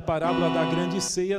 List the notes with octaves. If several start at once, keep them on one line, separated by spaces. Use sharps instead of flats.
E3 C4 F#4 B4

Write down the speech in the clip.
parábola da grande ceia,